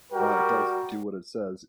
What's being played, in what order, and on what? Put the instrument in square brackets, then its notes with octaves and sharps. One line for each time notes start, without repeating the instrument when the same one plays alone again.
[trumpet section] G3 F#4 A#4 G5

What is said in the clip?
Uh, it does do what it says.